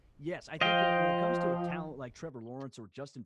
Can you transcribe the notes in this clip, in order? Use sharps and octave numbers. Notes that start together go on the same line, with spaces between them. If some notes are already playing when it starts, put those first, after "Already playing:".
F3 C5 D#5 F5 G5